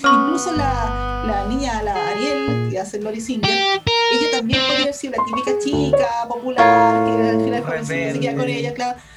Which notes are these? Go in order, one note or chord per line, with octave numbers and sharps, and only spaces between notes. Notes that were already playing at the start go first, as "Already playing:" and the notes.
B3 C#4 C#6 F6
G1
G#4
A#2
G4
A#4
C4
C6
C#6
G#4
D2
C#5
A2 F4 A#4 C#5
C#3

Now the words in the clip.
Incluso la, la niña, la Ariel, que hace Lori Singer, ella también podría haber sido la típica chica popular que al final se queda con ella, claro.